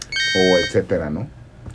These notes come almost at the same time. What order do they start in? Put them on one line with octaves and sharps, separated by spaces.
C#7 G6 A#6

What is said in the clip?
o etcétera, ¿no?